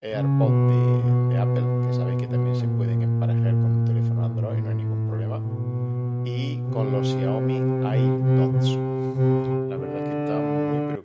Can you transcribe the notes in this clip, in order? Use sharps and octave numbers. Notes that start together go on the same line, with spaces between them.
C#3
B2
B2
B2
A#2
A2
B2
C3
C3
C3
C3
C3
D3